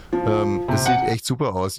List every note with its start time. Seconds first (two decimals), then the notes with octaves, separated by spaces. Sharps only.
0.13 F3
0.68 C3
0.86 F#5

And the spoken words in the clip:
Ähm, es sieht echt super aus.